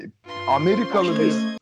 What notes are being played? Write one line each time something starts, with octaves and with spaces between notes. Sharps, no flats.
G2 F4 C6
C#4 C5
A3 D#5 G#6